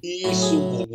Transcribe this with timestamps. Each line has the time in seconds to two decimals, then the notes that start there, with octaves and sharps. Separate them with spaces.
0.24 A2 F#3 F#4
0.43 G#4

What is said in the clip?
Isso, mano.